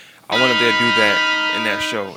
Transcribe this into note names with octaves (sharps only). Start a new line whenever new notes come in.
D#4 B5 F6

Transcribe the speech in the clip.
I wonder if they'll do that in that show.